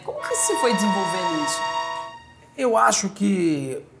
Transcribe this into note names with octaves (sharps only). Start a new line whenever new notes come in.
E4 B4 A#5 C#6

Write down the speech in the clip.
Como que você foi desenvolvendo isso? Eu acho que